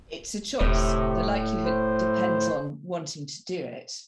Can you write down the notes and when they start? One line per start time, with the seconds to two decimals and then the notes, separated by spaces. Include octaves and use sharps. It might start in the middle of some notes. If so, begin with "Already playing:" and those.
0.61 D#1 A2 C3
1.65 C5